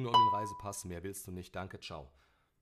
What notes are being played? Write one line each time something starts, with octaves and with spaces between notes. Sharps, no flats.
B5